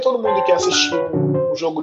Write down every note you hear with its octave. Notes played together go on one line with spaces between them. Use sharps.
C5 C#5 G5 A5 C6
F#4 G#4 D#6
D4 F#5 F6 F#6
F4 B4 C#5
A#2 D3 F3 C#4 D4 F#4
C5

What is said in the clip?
todo mundo quer assistir um, um jogo